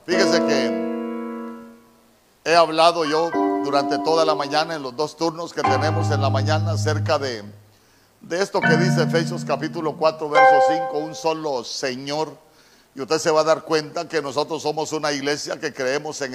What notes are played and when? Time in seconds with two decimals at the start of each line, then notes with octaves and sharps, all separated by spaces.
0.11 A#3 E4 B4 C#5 E5
3.05 C#6 D6 G6
3.32 D4 G4 F5 B5
5.64 G#2 G4 F#5 G5 C6
8.62 D3 F3 A#3
10.35 C5 G5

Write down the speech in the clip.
Fíjese que he hablado yo durante toda la mañana en los dos turnos que tenemos en la mañana acerca de, de esto que dice Efesios capítulo 4, verso 5, un solo Señor. Y usted se va a dar cuenta que nosotros somos una iglesia que creemos en